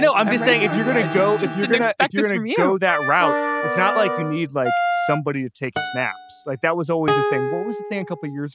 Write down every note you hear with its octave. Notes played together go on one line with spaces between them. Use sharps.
D#3 E3 G4
D5
D4 A#4 D5
B3
F5
F#5
G#4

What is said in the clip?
know. side. I'm just right saying if you're going I to go, just- if just you're didn't going to, if you're gonna go that route, it's not like you need like somebody to take snaps. Like that was always the thing. What was the thing a couple of years